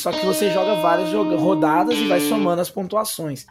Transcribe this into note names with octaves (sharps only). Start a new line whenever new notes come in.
D#4
D3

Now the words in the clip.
Só que você joga várias joga rodadas e vai somando as pontuações.